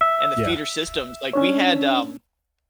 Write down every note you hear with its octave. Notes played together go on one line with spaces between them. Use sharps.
E5
C#4 D4 C#5